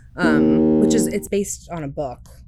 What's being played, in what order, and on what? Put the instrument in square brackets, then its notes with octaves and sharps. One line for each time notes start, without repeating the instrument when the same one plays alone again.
[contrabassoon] D#2